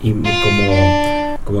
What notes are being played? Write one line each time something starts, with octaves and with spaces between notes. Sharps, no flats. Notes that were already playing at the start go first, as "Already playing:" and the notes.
F4
D4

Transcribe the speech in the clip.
como, como